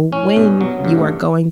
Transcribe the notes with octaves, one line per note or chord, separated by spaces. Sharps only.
A2 C#4
G2 B2
B2 F#3
C#3
G2
A3